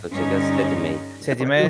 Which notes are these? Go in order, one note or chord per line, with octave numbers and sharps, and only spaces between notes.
G2 D3 C#4 D#4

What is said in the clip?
Só chega a 7,5. Sete e Eles meio?